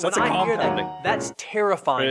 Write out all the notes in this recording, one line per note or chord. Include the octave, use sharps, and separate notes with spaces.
D#2 D#3 F#3 A#3 A#5 C#6
G#5 C6
D#2 D#3 F#3 A#3 F#5 A#5
C2 A#2 G#3 C#4